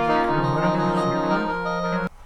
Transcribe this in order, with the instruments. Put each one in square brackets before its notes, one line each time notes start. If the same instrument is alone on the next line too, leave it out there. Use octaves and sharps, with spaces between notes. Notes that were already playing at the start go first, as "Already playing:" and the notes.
Already playing: [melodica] A#3 [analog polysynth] F4
[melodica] D#4
[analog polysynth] C#4
[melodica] D#4
[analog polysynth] D#3
F3
[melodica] D#5
[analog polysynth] F3 [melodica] D#4
[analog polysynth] F#3 [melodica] D#5
[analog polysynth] F3
[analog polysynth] F#3 [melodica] D#5
[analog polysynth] F3 [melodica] D#4
[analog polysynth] F#3
[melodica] A#4
[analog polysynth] F3
[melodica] A#4
D#5
[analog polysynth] F3 [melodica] A#4
[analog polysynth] F#3